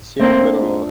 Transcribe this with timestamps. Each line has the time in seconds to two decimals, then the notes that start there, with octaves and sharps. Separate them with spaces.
0.20 A3 A#3 C4
0.41 D4
0.62 F4